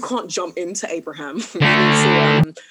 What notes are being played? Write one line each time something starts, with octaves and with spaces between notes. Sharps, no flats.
D3 A3